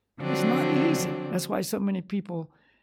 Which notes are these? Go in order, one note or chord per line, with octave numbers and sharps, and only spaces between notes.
D3 F3 F#3 C4 D4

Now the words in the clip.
is not easy. That's why so many people